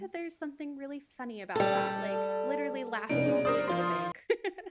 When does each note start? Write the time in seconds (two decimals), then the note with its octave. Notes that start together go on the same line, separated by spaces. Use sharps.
1.55 G3 A4
3.09 F1 B3 C#4 D#4 D5 D7
3.23 D4 G#4 D5
3.45 A#4 C5 D5 D#6
3.68 F3 F4 C6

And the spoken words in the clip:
that there's something really funny about that, like literally laughing all the way to the bank.